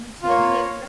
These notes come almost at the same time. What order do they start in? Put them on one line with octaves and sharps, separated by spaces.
F4 A#3 C#5